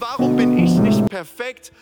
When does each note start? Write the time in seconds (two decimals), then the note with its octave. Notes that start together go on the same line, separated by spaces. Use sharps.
0.19 B2 D3 B3
0.39 B3
0.58 F3
0.77 A2 C3 G#3